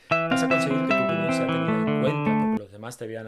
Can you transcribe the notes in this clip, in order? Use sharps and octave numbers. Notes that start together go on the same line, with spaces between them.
E3 E5
C4 F5
E3 E5
C4
G3 E5
E3
C4
E3
A3
D3
D3
A3